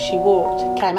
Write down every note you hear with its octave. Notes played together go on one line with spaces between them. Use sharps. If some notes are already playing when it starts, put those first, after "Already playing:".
Already playing: B3 D5 F#5
F#3
F4
F#3
B3